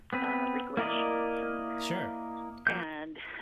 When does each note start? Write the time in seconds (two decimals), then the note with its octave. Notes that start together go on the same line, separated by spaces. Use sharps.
0.13 B3 C4 B4
0.77 A#3 E4 A#4 D5 D#5
2.67 F3 A#3 G6